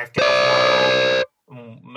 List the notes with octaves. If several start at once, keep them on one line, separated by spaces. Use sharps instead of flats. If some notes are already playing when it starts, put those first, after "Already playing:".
C5 D5